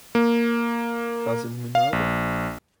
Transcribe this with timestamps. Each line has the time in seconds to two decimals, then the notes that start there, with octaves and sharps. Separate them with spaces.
0.15 A#3
1.75 F5
1.93 A#1